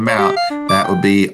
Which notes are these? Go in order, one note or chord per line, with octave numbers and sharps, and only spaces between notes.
C#5
G4
F5
D4
D6
G5